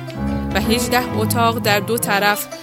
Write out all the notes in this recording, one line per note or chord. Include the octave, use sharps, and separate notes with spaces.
C#2 C#3
A3 B3
G#2
B2 F3
D#3 F3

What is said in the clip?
و هجده اتاق در دو طرف